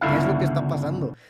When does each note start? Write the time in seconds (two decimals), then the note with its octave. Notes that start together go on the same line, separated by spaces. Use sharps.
0.01 G1 C#2 D3 E4 F5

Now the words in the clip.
¿Qué es lo que está pasando?